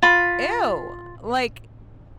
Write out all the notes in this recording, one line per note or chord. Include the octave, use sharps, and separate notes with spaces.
F4 B5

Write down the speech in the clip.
ew, like